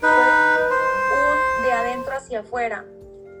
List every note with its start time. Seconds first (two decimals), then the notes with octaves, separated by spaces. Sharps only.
0.03 D#4 B4
0.70 C5